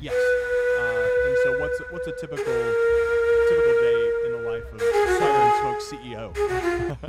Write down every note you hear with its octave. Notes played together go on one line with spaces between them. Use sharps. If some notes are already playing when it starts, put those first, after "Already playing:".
B4
G#4
A#4
A#4
G#4
F#4
G#4
G#4
F#4
F4